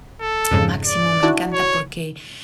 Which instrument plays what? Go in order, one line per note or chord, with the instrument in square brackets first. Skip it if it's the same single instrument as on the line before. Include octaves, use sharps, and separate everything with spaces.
[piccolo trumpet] A4
[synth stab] F2 G#2 C#3
[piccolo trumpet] D5
[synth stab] D4 E4 F#4
[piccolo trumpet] C#5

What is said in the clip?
Máximo, me encanta porque